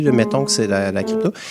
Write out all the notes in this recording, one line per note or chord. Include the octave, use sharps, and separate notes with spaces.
G#3 G#4
A3 A4